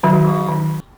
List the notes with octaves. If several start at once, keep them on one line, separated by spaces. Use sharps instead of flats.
D#3 F#3 F#4
D#3